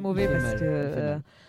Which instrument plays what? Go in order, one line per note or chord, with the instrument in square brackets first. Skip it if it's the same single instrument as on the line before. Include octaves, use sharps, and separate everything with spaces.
[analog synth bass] E1 [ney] C5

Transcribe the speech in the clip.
mauvais parce mal, que